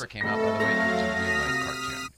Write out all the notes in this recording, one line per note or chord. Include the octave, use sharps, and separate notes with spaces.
F1 A3 A4 A#6
F#3 C4 A4 F5 A#6
D#6 F6 B6
C3